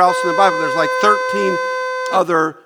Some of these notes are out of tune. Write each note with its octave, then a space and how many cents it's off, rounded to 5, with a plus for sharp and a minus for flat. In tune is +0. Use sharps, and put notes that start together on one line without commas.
C5 -40